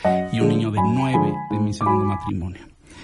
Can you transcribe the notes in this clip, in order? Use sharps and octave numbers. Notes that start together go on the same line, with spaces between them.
F#2 D#5 F#5
D3 F3 G#3
F#2 G#5 B5
D3 F3 G#3 G#5 B5
G#2
D6
F#3 G#5 B5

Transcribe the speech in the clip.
y un niño de 9 de mi segundo matrimonio.